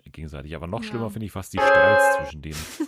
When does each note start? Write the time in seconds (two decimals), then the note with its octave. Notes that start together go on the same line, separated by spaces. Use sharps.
1.57 C#4 G#4 A4 C5 G#5